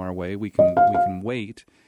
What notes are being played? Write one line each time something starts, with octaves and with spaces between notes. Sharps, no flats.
D#5
F5
F5